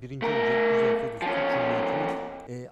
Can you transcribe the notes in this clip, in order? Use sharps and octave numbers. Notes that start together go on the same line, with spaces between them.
A3 A#4
F3 C#4